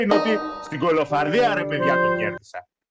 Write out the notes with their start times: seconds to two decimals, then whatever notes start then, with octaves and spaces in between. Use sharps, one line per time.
0.11 D#4
1.10 D3 G3
1.79 F3 C5